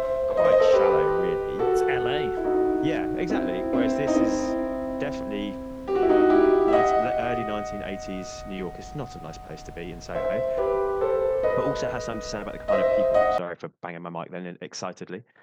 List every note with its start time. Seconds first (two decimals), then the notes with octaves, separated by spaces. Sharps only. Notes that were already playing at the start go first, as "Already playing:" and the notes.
Already playing: C5 E5
0.31 C5
0.37 D#5
0.45 C5
0.52 D#5
0.60 A4 C5
0.73 G4 B4
1.59 F#4 A4
2.37 E4
2.44 D#4 F#4
3.30 C4 E4
3.73 C4 E4
4.07 D#4
4.15 C4 E4
5.88 G4
5.95 F#4
6.02 E4
6.09 D#4 F#4
6.30 E4 G4
6.68 E5
6.73 D#5 F#5
10.15 C5 E5
10.57 G4 B4
11.01 A4 C5
11.43 B4 D#5
12.68 D#5
12.72 C5 E5
13.14 D#5 F#5